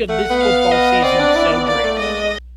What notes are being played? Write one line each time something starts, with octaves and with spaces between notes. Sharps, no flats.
A3 F#5
B3
F5
D#5
C4 D5
D4
E4
B3
A#3 D5
A3
G#3 D#5